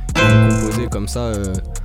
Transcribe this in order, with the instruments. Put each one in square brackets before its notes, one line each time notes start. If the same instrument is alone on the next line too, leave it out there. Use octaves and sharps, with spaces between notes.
[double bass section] A2 [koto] E4 B4 C5